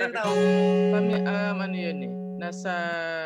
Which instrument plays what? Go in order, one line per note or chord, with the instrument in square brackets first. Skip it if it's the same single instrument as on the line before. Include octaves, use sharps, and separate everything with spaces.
[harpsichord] F#3 G#4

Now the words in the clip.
Fami- um, ano yun eh. Nasa